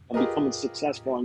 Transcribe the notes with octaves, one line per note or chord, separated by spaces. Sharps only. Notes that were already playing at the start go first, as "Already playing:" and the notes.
F4 G4 G#4 A#4 B4 D#5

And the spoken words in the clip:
and becoming successful on